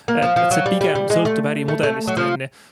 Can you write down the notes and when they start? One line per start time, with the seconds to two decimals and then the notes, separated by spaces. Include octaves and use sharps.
0.08 A#3
0.22 F3
0.36 F3
0.51 F#3
0.66 G3
0.81 G3
0.95 G3
1.10 G#3
1.25 A3
1.68 A3
1.83 A3
2.07 F#3
2.17 F3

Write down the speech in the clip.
et, et see pigem sõltub ärimudelist, on ju,